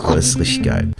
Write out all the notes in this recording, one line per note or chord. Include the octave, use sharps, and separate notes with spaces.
D2 C3 B3
B3
C4
C4
F2 C3 A3